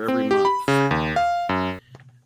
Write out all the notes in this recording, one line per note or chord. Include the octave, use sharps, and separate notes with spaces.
C4
G4
B5
C#3
D#2
F5
F#2